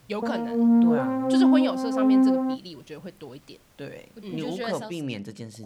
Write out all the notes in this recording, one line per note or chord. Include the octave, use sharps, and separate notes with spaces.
A#3
C4